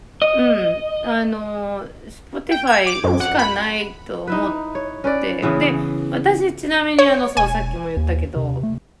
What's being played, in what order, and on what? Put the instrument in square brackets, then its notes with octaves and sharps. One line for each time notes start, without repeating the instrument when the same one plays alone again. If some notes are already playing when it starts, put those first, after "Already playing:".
[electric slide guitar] D#5
[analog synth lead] G5
G#6
D6
F#2
F#5
B5
[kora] D#4 E4 B4
C#5
C#4 B4 D5
C#3 E3 B3
[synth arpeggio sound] C#5
[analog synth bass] E1 [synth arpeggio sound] G#5
[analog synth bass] D#2
C3
A3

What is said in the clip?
うん、あの、Spotify しかないと思っ て、で、私ちなみにあの、そう、さっきも言ったけど、